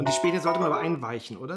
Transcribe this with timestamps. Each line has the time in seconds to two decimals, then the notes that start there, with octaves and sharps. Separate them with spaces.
0.05 F#4 C5 E5 G#5 A#5
0.24 C6
0.46 B4 E5 G5 B5
0.60 F4 A4 D5 D6 D#6
0.74 G#4